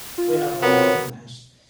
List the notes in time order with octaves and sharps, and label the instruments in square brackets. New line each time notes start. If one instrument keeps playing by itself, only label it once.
[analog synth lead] F4
[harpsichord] F#2 [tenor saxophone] B3 [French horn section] C4 C#5